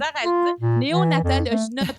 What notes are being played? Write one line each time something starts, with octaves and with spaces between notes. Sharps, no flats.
F4
A#2
E3
F2
A3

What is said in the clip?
à le dire, néonatologie,